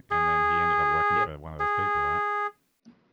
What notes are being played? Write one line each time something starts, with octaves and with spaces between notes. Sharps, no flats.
G#4
G#4